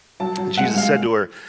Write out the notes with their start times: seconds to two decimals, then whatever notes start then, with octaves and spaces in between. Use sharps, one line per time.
0.20 F#3 A5
0.38 F#3
0.57 G#3 F#5
0.76 G#3 F5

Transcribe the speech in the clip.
Jesus said to her,